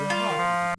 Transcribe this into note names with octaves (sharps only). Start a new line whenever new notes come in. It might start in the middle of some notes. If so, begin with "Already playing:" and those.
Already playing: G3
F4
D#3
F3